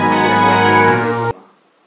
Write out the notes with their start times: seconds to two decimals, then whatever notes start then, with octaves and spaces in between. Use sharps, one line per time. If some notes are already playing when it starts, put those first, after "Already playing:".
Already playing: G#2 D#3 F#3 B3 G#5 A#5 B5
0.12 B3 F#5
0.23 G#5
0.31 G#2 F#5
0.49 D#3 A#4
0.69 G#2
0.88 A#2